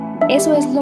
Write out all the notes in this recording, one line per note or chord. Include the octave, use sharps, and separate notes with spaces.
D4 E5
G4
D4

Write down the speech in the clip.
eso es lo